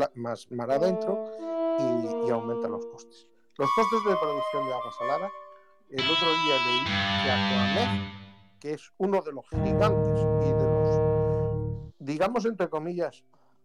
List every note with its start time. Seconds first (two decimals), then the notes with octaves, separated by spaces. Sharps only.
0.71 A3
1.40 E4
2.04 A#3
3.59 B5 C#6 D6
4.04 D#5 C6
4.78 D6
4.98 D5 C6 C#6
5.99 E4
6.86 G2
9.53 D1 D#3 G3